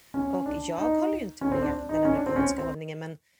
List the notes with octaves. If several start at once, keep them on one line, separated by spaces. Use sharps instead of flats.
C#4
D4
D#4
C#4
C4
D4
D#4
C#4
D4
C4
C#4
C4